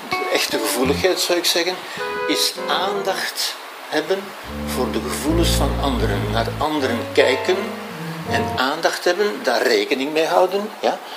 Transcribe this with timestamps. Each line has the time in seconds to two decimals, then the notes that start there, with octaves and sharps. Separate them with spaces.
0.12 F#4
0.53 D4
0.85 F2
1.98 G#4 B4
2.56 F#3 G#3 C4 F#4 B4 C5
2.94 E3 A#3 F4
4.46 D2
5.26 A#1
5.89 A1
6.78 G2 C#4
7.18 A4 A#4 C5 E5 F5
7.49 G#3 A#3
7.94 D#3 E3
8.25 F#2 A2 D#3 A3 A#3 F4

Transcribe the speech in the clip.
de echte gevoeligheid zou ik zeggen, is aandacht hebben voor de gevoelens van anderen. Naar anderen kijken en aandacht hebben, daar rekening mee houden, ja?